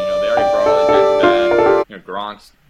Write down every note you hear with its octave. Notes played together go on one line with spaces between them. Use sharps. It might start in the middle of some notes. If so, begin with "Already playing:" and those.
Already playing: D5
G5
A4
A4
G4
F4
A#4
A4
G4